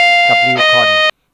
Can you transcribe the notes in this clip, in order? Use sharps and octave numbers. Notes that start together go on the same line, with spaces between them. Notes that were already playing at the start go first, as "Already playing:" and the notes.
Already playing: F5
D#5